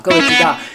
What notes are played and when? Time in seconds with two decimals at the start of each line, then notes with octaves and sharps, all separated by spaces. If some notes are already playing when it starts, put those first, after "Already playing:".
0.11 E4
0.20 C#4
0.29 B3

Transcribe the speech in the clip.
各位知道